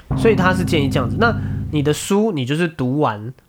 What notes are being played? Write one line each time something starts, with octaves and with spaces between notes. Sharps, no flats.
G1 D2 C3 G#3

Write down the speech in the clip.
所以他是建议这样子。那你的书，你就是读完。